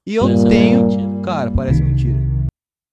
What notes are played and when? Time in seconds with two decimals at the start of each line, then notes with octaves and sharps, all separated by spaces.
0.21 G2 A#2 G3 A#3
1.68 C2 C3 D#3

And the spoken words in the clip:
E eu Parece até tenho- mentira. Cara, parece mentira.